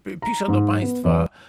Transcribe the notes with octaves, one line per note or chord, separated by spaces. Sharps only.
A#5
G#2
B3
E2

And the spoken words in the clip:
Piszę do Państwa,